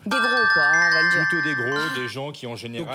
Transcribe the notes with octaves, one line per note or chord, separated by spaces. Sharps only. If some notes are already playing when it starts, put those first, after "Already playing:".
A5 D6 F6 G6
A6
G6
A6
G6
C7
A#6
C6 G6 A6
C6 F6